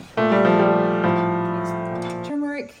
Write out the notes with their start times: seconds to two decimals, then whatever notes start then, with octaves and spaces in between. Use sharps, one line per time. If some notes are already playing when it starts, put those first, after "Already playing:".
0.17 A#2 A3
0.32 G3
0.45 F3
0.59 G3
1.04 A2 F3
1.91 A#2